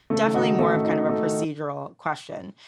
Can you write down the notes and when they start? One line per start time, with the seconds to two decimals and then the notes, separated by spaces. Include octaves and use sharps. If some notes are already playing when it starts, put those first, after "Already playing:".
0.10 C#3 A3
0.27 D#3
0.34 D#4 F#4
0.43 D#3
0.59 D#3 A3
0.76 C#3
0.85 D#4 F#4
0.92 D#3
1.09 A3
1.27 D#3